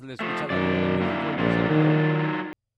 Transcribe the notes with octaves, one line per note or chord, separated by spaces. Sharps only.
F3 A3
F#2 D#3 D5
D3 A#3 E4
A#1 F#3 F4 D5
D#3